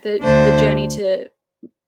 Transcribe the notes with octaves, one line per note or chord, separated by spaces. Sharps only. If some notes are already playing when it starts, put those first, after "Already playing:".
D2 D3 A3 D4 C5